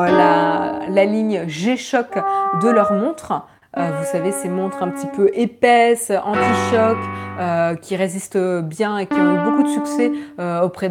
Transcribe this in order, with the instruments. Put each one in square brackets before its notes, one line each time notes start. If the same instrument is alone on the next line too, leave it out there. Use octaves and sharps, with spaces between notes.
[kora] D4 D#4 G#4
[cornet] G4
D#5
[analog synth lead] C#4
[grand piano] G2 B3 F#4 C#6 E6
[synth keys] D4